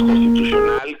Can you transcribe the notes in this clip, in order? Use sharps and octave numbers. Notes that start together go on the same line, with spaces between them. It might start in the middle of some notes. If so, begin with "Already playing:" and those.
Already playing: A#3 A#4
G#4